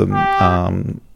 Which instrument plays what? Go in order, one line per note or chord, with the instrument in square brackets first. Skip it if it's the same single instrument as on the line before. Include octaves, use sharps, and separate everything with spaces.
[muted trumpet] G4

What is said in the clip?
à un,